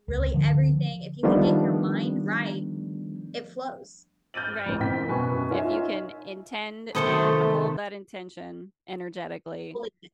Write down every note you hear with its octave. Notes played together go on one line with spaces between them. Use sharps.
C#2
D3 F3
D#3 F3 G3 A3 B3 D4
F6 G6 A6 D#7 F#7
A1 F2
A#2 E3 C4 G5 B6
F#2 B2 B4 G#5 C#6
D#4 F4 C#5 E5 G#5
C3 D#3 A3 B3 A4 C5 D#6